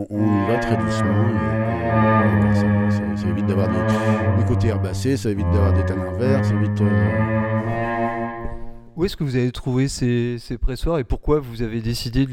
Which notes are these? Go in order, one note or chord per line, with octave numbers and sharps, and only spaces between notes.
A#2
A2
G#2
A2
A#2
A2
G#2
G#2
A2
G2
F2
F#2
G#2
G#2
A2
A#2